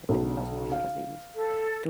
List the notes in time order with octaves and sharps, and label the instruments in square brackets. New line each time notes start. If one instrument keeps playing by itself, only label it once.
[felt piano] B1
F5
[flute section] A4